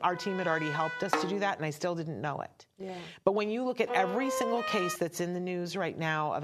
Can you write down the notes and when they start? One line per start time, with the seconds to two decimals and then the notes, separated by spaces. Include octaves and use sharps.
0.10 B4
1.13 D#3
3.88 B3
4.23 C5
4.57 D#5